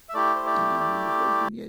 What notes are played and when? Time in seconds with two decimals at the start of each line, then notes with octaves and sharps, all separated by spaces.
0.09 E5
0.13 A3 E4 G4 D5
0.35 C5
0.46 D5
0.80 D5